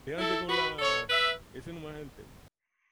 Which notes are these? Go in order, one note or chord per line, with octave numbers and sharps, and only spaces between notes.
E4 A4
F#4 B4
A4 C#5
B4 E5